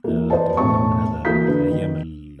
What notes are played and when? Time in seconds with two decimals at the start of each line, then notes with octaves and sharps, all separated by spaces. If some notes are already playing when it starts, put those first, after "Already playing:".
0.04 E3 A#3
0.30 B4 C5 D5 D#5 A5
0.57 E1 A2 E4 C#5 A5 C#6
1.25 E3 A#3 F#4 G6 B6
1.48 D3 B4
1.70 D#3